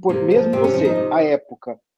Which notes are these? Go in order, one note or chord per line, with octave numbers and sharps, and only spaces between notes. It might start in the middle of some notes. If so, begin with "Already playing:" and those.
C3 A#3
F3
C3 C4
C#4
F3
D#4
C3